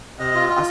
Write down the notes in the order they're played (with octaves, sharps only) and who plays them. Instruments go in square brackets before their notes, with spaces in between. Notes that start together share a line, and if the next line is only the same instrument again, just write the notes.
[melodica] D#5
F4
F4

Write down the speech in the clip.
uh, As